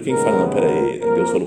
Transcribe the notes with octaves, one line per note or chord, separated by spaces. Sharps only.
D#2 C#3 G#3 B3 A#4
A#4
F2 F3 A#3 A#4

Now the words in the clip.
quem fala, não, peraí, Deus falou